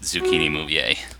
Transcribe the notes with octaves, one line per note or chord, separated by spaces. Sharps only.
F#4